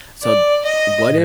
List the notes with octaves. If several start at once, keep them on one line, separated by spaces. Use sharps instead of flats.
D5
D#5